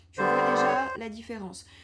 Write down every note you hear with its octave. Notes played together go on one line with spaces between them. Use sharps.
D3 G3 B3 C5
C5
C#5
C5